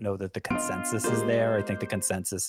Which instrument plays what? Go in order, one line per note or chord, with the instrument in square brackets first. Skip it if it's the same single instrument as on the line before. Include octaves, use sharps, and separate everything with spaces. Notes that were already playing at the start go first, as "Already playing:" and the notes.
[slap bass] B3 D4 [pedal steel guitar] F4 [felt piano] D#5 D7
[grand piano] G#3 F4 [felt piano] A#3 G4 [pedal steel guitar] C5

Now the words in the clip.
know that the consensus is there. I think the consensus